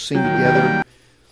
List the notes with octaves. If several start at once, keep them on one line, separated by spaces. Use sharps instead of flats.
F#3 G5
D#3
F#3
D#3 G3
G3 A#3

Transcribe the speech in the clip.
sing together.